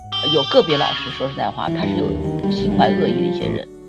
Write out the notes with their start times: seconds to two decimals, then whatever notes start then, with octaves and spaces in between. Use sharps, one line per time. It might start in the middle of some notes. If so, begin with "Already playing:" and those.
0.12 G4
0.70 C#3
1.68 E3
1.83 G2
2.05 D#2
2.24 D#3
2.43 G3
2.57 B1
2.71 G2
2.84 G3
3.08 F3
3.42 A1